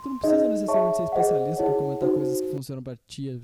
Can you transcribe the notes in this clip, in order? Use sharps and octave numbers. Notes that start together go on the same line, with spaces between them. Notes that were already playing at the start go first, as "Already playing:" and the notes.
Already playing: C6
D#4 G#4 D#5
G#4 C#5 E5 A5 C#6
G#4 C5 D#5 F#5
E4 G#4 C#5 F#5
D#4 F#4 C5